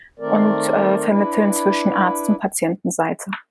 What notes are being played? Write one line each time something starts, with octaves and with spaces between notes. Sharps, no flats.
D#3 A3 C4 A#4 D5
D4 E4 B4